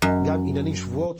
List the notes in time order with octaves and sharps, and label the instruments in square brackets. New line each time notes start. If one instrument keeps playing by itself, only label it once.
[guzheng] F#2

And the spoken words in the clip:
גם ענייני שבועות,